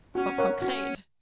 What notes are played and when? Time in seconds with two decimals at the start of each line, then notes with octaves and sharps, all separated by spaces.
0.15 C#4 F#4
0.38 A#4 C#5 F#5
0.61 C#4 F#4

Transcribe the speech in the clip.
for konkret